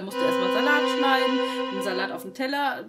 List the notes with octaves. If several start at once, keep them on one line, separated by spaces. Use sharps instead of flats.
C4 B4